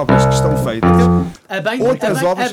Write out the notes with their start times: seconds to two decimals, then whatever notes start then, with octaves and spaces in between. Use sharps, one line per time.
0.09 C2
0.83 F2